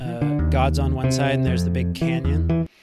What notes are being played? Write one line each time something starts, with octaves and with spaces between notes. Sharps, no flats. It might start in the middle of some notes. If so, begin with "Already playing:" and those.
D3
D#2
C3
F2
E3
E2
E3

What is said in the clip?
uh, God's on one side and there's the big canyon